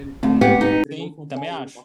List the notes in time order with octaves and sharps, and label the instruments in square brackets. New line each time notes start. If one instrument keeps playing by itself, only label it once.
[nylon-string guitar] D2 [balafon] A3 C4
[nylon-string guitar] B3 G4 F#5 [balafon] G5
[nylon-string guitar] D#4